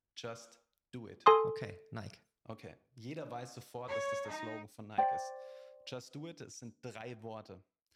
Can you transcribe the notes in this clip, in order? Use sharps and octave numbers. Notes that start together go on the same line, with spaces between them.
A4 G#5 C6 D#6
C#5
D#4
C5 D5 G5